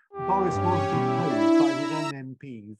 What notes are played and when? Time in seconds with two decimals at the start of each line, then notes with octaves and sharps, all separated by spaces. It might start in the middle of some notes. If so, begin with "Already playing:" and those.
0.13 E2 G4
0.51 B1 G2 C#4 C#5
0.93 B2 G3 E4
1.31 D4
1.71 A#5 E6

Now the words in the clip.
Boris was deposed by his own MPs.